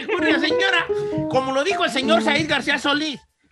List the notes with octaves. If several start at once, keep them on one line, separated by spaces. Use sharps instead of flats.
D#4
E4
B4
G#4
D#4
C6
F5
A3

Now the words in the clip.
la señora, como lo dijo el señor Said García Solís,